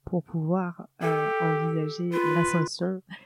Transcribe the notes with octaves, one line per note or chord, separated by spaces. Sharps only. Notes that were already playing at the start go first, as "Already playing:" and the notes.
G4 A4
F4 B4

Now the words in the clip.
pour pouvoir euh, envisager l'ascension